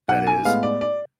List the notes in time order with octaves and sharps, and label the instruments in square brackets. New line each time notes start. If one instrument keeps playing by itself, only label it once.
[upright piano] B1 F#5
G#5
A2 G#3 B3 F5
D5
D5